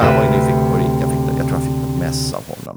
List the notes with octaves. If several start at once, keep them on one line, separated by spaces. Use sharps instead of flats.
D2 C3 B4 E5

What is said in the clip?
han var ju nyfiken på Rika. Jag, fick, nå- jag tror jag fick något mess av honom,